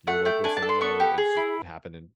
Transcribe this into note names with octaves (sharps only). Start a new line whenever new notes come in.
A3 F#5
A3 G5
D4 G#5
A5
A4
C6
B3 C#6
G4
G#4
E4